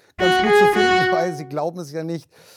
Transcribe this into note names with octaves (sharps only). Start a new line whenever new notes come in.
F#4
G#4
F#4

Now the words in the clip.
ganz gut zu finden, weil sie glauben es ja nicht,